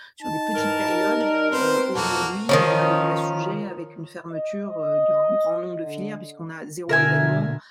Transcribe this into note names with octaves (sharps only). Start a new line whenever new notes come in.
D#4 A5
E2 G#2 E3 A#4
G4
G3
B3 C4 D#4 B4 C5
F2 B2 F#3 A#3 D#4 F#4 A4
D#3 F3 C#4
D#5
D#5
D3
B2 D3 A#4 E5 G#5